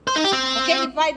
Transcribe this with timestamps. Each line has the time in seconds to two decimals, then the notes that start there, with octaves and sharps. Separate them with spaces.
0.07 C5
0.16 D#4
0.24 G4
0.33 C4